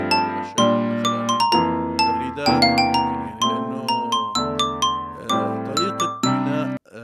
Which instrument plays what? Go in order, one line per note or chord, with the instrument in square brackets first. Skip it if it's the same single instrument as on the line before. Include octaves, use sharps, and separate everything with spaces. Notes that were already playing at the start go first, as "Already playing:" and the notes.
Already playing: [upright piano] G2 F3 A3 C4
[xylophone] A5
[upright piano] A#2 G3 D4 [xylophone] C6
[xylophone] D6
C6
A#5
[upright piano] F2 E3 A#3 [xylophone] A#5
[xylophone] A5
[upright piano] E2 C3 E3 A#3 D4 [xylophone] G5
[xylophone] F5
G5
A#5
[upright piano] A#2 A3 C4 [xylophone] C6
[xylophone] A#5
C6
[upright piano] E2 D3 A3 D4 [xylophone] E6
[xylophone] D6
C6
[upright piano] A2 G3 C4 [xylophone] D6
[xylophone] E6
D6
[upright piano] C3 G3 D4 [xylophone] E6